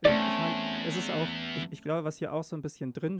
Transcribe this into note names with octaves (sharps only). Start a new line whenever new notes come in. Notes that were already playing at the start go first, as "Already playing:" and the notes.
E2 A3 C4 C#4 D5